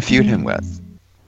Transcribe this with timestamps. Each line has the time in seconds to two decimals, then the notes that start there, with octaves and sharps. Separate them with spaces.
0.09 A3
0.17 G#3
0.26 D3
0.34 F2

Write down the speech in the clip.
to feud him with?